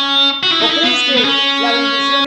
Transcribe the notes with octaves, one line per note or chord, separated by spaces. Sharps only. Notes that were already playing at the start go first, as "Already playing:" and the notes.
Already playing: C#4
F#4
E4
D#4
E4
B3
B3
C#4